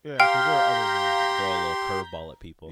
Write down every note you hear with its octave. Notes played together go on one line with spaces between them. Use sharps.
G4 F5 G5 A#5 C6 G6 B6